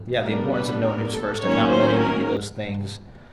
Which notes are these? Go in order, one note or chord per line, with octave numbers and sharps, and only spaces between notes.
G3 B3 D4 A#4
B4
A#4
A4
D#3 F#3 A#3 C#4 C#5
C5
A#4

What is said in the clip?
Yeah, the importance of knowing who's first and not letting any of those things